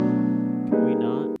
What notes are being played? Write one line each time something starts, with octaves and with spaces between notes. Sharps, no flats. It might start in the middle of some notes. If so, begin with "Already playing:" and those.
Already playing: B2 F#3 A3 D4
G3 A#3 D#4 G#4 B4